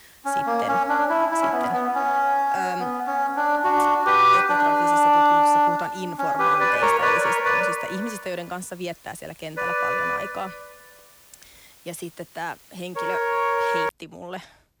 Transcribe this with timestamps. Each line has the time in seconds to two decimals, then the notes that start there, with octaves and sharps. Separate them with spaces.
0.25 C#4
0.46 A#3
0.68 C#4
0.89 D4
1.10 E4
1.31 E4
1.41 C#4
1.52 B3
1.73 B3
1.95 C#4
2.80 B3
3.07 C#4
3.36 D4
3.64 D4 F#4
4.05 G4 B4
4.49 D4
6.18 C#4
6.39 G4 B4
6.60 B4 D5
6.82 A#4 C#5
7.02 B4 D5
7.23 A#4 C#5
7.45 B4 D5
9.57 B4 D5
12.95 A#4 C#5